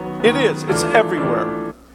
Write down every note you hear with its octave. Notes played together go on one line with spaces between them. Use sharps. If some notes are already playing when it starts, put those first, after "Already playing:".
Already playing: D#3 F#3 B3
D#3 F#3 B3
E3 A3 D4 F4 A4
E3 A3 D4 F4 A4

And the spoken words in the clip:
It is, it's everywhere.